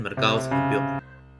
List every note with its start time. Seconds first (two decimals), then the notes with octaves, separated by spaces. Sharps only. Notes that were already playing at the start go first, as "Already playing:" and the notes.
0.17 C3
0.51 C#3